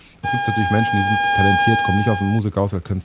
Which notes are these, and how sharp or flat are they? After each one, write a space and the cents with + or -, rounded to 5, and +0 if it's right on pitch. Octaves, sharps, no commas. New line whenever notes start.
G#5 -45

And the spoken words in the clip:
Jetzt gibt es natürlich Menschen, die sind talentiert, kommen nicht aus einem Musikhaushalt, können es